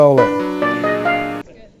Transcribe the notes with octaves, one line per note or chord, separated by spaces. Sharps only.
D4 B4
F#3
A#2 D5
G#4 D#5
D4 F5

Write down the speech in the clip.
all that?